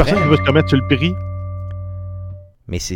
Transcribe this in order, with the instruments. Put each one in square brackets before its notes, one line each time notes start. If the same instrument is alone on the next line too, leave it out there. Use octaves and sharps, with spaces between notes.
[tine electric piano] G#1 F#2 D5 D6 C7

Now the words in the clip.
personne qui veut se commettre sur le prix. Mais c'est.